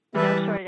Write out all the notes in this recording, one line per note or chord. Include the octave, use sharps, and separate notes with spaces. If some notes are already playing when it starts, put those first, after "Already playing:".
E3 G3 E4 B4 E5 A5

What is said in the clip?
No shortage.